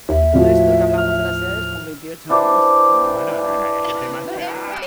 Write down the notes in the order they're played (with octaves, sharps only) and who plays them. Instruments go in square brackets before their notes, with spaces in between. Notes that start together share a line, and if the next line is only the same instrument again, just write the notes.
[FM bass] D#2 [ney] E5
[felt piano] A2 F3 F#4
[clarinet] F6
[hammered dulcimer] E3 D4 G4 C5